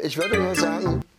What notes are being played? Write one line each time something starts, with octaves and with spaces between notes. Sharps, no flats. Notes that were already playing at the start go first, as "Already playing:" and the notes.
D#6 G6 C7
F#2 G#4 D5 B6
A3 D4 G#6 E7
D#2 C3